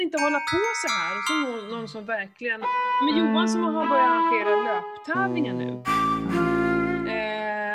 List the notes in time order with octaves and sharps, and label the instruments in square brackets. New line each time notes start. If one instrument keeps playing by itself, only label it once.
[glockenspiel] A#5 G6 C#7 D#7
D#6 E6 F#6 G#6 B6
C#7
D6 E6 F6 G#6 C7 D7
C6 D#6 F6 C7 F7 G7
[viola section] B4
A3
E4
G#4
[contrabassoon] B2
[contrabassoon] A1 [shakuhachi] D6
[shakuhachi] F4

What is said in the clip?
inte hålla på så här. Och så någon, någon som verkligen... Men Johan som har börjat arrangera löptävlingar nu. Aha. Eh,